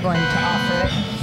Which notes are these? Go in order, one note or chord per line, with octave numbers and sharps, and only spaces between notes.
B4 C5 F#5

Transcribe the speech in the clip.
going to offer it,